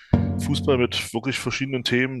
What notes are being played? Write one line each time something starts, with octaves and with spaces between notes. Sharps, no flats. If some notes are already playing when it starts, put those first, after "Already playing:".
F#2 D3 A#3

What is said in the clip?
Fußball mit wirklich verschiedenen Themen.